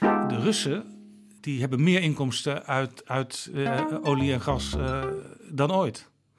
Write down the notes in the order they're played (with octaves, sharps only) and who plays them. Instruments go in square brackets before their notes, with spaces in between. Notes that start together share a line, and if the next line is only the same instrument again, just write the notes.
[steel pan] G#3 B3 D#4 F4 G4 A4
[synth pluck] A#3
D#4
A5
F#2
C#2
D2
E6
G4